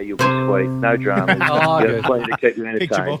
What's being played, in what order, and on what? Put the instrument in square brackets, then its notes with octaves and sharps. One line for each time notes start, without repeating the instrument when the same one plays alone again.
[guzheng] C3 C5 G#5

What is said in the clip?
You'll be sweet. No dramas. oh, yeah, plenty to keep you entertained.